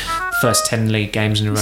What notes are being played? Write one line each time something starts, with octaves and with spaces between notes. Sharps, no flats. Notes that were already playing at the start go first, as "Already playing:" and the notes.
E4
F#4
F5
D#5